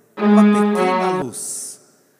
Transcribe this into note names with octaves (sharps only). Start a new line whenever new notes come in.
G#3
F#3